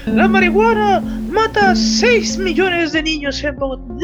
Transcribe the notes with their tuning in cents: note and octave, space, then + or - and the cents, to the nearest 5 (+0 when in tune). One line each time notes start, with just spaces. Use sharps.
A3 -5
A3 +5